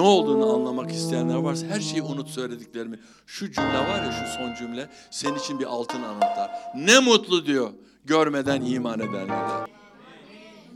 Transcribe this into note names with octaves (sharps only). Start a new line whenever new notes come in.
A3
E3
D#3
D#2 A2 D#4 F5 F#5
C5
D#4
F5
A#2 D#3
B2 C#5 C#6
A2 G4 A#4 D5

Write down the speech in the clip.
olduğunu anlamak isteyenler varsa her şeyi unut söylediklerimi. Şu cümle var ya şu son cümle senin için bir altın anahtar. Ne mutlu diyor görmeden iman edenlere.